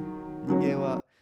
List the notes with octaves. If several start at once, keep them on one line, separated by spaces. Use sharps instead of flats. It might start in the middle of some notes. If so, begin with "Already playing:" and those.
Already playing: D#3 F#3
D#3 F#3 C#4